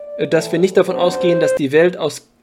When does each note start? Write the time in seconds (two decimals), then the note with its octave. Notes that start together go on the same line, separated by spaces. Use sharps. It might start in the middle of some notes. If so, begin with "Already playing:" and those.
Already playing: D5
0.31 A2 E3 A3
0.88 F#2 F#3 B3 D4 C5